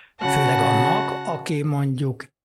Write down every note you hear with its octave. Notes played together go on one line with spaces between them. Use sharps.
C#3 F#4 F#5 A5 A#6